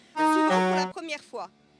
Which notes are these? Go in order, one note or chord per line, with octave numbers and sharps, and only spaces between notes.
D#4
F#3